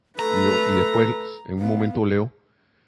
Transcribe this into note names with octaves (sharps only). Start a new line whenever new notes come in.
A3 A4 B4 A#5
B3 F5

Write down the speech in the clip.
y, después en un momento leo,